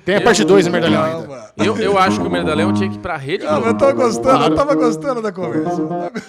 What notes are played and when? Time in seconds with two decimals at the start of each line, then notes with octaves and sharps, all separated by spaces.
0.15 A#2
0.26 F3
0.39 D#3
0.51 D#3
0.63 A#2
0.75 A#2
0.87 G#2
1.58 G#2
1.83 F2
2.06 G#2
2.18 F2
2.31 F2
2.43 F2
2.55 G#2
3.50 G#2
3.66 G#2
3.81 A#2
3.97 A#2
4.13 A#2
4.30 C#3
4.45 D#3
4.70 D#3
5.42 A#2
5.54 D#3
5.65 F3
5.77 D#3
5.90 F3